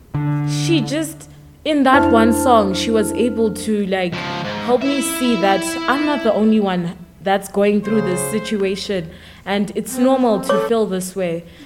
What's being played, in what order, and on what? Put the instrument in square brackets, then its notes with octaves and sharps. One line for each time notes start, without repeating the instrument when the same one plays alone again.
[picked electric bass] D3
[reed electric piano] F2 D4 C5 [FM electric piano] E4 A5 F6
[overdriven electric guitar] C#2 F3
G#2
E4 E5
[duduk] C#3 [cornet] C5
[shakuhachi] C4
[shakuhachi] A4 [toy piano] C#5 D6